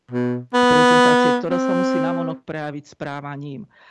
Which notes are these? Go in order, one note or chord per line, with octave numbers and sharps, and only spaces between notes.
B2
B3
C4